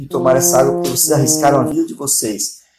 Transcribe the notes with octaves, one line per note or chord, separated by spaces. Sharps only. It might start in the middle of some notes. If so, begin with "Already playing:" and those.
F3
D#3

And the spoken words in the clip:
de tomar essa água porque vocês arriscaram a vida de vocês.